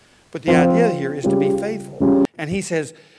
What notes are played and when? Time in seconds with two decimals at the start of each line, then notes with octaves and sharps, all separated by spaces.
0.47 F3 C4 F4
1.23 C#3 G3 C#4 F4
2.00 C#3 G3 C#4 F4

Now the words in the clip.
But the idea here is to be faithful. And he says,